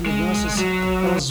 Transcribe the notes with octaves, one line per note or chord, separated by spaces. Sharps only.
G#3
F#3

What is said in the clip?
mudanças elas